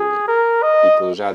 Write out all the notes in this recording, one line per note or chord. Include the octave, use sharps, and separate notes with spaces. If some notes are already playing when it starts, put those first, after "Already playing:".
Already playing: G#4
A#4
D#5